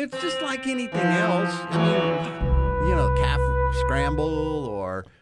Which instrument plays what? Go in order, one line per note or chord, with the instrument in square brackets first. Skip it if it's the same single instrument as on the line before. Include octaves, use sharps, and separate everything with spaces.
[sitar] C4
E3 F3
E2 E3 F#3
[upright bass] C2 [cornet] B4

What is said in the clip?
it's just like anything else. I mean, you know, calf scramble or